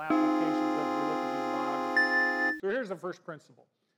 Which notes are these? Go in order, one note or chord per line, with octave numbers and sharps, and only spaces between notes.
C4 D#4 F4 G#4
A6